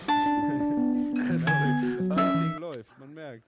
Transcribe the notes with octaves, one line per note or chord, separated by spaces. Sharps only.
D4 A5
D4
D4
D4
B3
D4
B3
E3
D3 G#5
B3
F#4
F#3
C#4 E5
E3